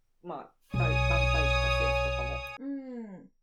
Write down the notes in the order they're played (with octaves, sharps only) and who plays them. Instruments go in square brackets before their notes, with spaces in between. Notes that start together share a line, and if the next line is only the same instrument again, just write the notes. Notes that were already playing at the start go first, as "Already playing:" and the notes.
[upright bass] B1 [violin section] C#5 G#5 D#6